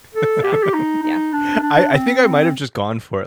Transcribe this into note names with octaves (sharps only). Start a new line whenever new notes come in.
A4
G4
A4
G4
D#4
D#4
D4
D4
C4
C4